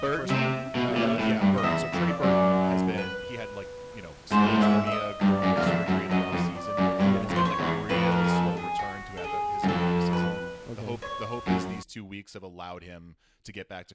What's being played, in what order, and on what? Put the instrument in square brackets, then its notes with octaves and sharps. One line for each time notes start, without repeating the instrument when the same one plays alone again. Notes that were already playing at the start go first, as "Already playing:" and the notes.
Already playing: [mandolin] D#5
[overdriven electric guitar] C3 [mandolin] E5
[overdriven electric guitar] B2
A#2
A2
G2
[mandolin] D#5
[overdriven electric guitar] E2 [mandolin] E5
[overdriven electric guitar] F2
[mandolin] D5
[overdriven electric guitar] F#2
[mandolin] B4
[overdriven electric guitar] G#2 [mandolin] C5
[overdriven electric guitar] A2
G#2
[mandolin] E5
E5
D#5
[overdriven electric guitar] G2 [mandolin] D5
[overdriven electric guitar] F#2
[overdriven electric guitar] E2 [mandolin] F5
[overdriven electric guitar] F2 [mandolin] E5
[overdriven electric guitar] F#2
[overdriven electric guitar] F#2 [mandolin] D#5
[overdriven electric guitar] F2
[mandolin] D5
[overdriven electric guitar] F#2
[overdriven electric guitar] G2 [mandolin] C#5
[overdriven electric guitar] F2
[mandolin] C5
C#5
[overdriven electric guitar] E2
[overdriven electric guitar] F2 [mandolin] B4
[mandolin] A#4
G#4
A4
G#4
F#4
A4
G#4
[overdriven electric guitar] F#2
[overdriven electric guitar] F2 [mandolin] A4
[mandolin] B4
C#5
[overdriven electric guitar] F#2